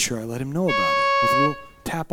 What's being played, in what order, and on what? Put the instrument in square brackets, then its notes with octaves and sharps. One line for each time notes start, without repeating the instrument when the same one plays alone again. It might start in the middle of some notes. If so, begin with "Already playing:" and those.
[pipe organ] C#5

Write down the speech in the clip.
sure I let him know about it with a little tap